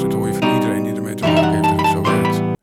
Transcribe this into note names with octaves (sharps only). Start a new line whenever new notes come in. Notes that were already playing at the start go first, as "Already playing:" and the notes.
Already playing: C2 C3 E3 G3 C4
B2 G3 D#4
F#2 E3 G3 D#4 E5
E5
F#5
A5
B5
A5
A2 E3 G3 B3 C6
B5